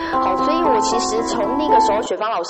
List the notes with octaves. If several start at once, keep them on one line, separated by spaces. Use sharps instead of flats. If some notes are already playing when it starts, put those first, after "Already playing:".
Already playing: E4
C4
C4
A3
F#4
E4
E4
A4